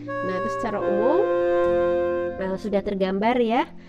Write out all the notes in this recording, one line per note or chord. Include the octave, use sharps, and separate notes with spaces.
C#5
F4 C5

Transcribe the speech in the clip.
Nah itu secara umum uh, sudah tergambar ya.